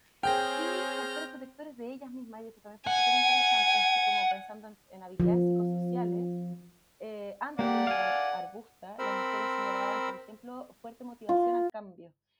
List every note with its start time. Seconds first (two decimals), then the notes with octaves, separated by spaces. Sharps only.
0.23 C4 G#4 C#5 G5 F6 G6 A#6
2.87 F#5 G#5
5.20 F3
7.59 A#3 G4 D5 F#5
7.87 F5 G#5
8.99 C4 A#4 C5 B5 E6
11.29 F4